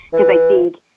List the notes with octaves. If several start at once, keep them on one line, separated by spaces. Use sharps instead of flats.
E3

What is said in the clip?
because I think